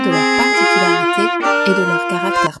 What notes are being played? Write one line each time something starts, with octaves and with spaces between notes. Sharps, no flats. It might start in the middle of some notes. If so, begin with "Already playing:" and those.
Already playing: C4
G#4
F4
D4 G4 A#4
F4
C5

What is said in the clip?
de leur particularité et de leur caractère